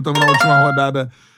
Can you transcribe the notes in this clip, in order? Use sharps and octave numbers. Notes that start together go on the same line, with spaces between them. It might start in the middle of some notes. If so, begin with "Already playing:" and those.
A#4
A5
C#5
A#5
F5